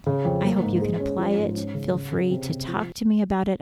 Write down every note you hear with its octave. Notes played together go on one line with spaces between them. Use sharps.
C#3
F2
A#3
G#2
G#3
C#4
F3
G#2
C#4
C#3
C#3
C#3
C3
C3
F3